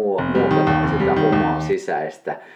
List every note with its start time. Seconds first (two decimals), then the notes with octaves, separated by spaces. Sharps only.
0.18 F1
0.35 G3
0.51 D#3
0.67 D#2
0.83 F1
1.00 G3
1.16 D#3
1.33 D#2